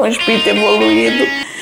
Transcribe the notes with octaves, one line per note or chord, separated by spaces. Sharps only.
F4
D#4
F4
D#4
C#4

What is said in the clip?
um espírito evoluído